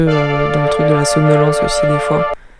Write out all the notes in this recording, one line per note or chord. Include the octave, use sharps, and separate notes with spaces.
A4 D5 F5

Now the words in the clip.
euh, dans le truc de la somnolence aussi, des fois.